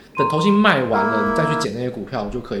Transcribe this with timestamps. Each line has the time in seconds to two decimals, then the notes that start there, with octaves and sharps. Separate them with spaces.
0.15 A#5 C6 D#7
0.93 A#3 E4 A#5 F6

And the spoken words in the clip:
等投信卖完了，你再去捡那些股票就可以。